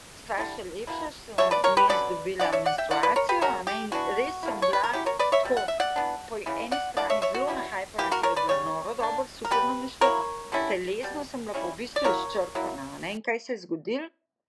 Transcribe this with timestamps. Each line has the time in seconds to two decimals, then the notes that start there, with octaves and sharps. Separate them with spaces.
0.37 D3 G3 C#4 E4
0.87 B2 A#3 E4
1.38 D3 G3 C#5 E5
1.51 B4 D5
1.64 A#4 C#5
1.77 G4 B4
1.89 D3 F#3 C#4 B4 D5
2.40 E3 B3 D4 D5 F#5
2.53 C#5 E5
2.66 D5 F#5
2.78 E5 G5
2.91 D3 A#3 E4 D5 F#5
3.03 B4 D5
3.16 A#4 C#5
3.29 G4 B4
3.41 C#3 F#3 C#4 F#4 A#4
3.67 G4
3.92 E3 B3 D4 F#4
4.43 D3 A#3 E4
4.62 C#5
4.73 B4
4.83 A#4
4.93 F#3 C#4 E4 G4
5.06 A#4 C#5
5.19 B4 D5
5.32 C#5 E5
5.45 B2 G3
5.57 F#5
5.68 E5
5.80 D5 F#5
5.96 E3 B3 D4
6.46 C#3 E3 B3
6.71 D5 F#5
6.97 E3 A#3 D4 D5 F#5
7.10 C#5 E5
7.22 C#5 E5
7.35 F#4
7.48 B2 G3 C#4 E4
7.98 E3 A#3 E4 G4
8.11 F#4 A#4
8.23 A#4 C#5
8.36 B4 D5
8.49 C#3 G3 C#5
9.00 D3 A#3 D4
9.45 A#4
9.51 C#3 G3 B3 G4 B4
10.01 F#3 A#3 E4 A#4 C#5
10.52 D3 G3 C#4 E4
11.03 B2 G3
11.54 C#3 G3 C#4 E4
11.96 D5
12.04 F#3 A#3 E4 A#4 C#5
12.55 F#3 A#3 E4